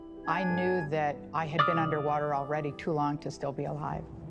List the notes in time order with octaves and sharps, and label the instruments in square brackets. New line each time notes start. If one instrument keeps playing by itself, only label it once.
[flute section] D4 G#5 G#6
[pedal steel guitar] D5 D6 D#6 F6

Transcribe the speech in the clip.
I knew that I had been underwater already too long to still be alive.